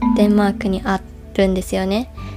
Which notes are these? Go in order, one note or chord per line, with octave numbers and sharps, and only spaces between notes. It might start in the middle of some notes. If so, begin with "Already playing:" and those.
A3 B3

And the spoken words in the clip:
デンマークにあるんですよね。